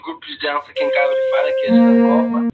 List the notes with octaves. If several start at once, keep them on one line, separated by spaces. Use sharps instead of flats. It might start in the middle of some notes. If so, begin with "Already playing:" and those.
C5
A#3